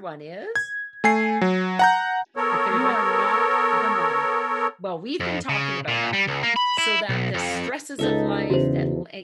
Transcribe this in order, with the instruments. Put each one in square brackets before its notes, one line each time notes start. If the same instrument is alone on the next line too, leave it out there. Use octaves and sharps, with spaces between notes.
[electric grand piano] G#6
A3 G#5 C7
F#3
F#5 A#5 G6
[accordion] B3 A4 A#4 C#5
[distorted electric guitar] F2
C#3
A#2
G3
C#2
A#3
B5
E4
B1
F2
[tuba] C#2 [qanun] D#4 A4 E5
[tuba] E2 [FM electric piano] C#3 [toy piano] F#4 C5